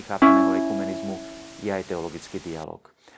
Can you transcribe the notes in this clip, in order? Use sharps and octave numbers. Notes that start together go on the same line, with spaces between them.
C#4 E4